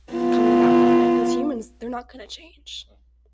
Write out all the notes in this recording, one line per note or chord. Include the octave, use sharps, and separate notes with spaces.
B3 F4